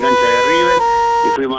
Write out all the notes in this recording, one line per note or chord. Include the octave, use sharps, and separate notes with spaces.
B4
A#4